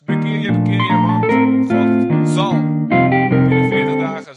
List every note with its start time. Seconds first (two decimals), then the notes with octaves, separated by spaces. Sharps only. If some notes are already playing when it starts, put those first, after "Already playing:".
0.08 D#3 G3 A#3 D#4
0.48 A#2 F3 A3 D4
0.80 C6
0.89 A#2 F3 A3 D4 A#5
1.09 A5
1.23 A4
1.29 A2 A3 C4 A#4
1.70 A2 A3 C4 F4
2.10 D#3 A#3 D4
2.51 D#3 A#3 D4
2.90 F2 C3 G3 C4 D#4 F4
3.12 G4
3.31 F2 C3 G3 C4 D#4 A#4
3.52 A4
3.72 D3 G3 C4 A4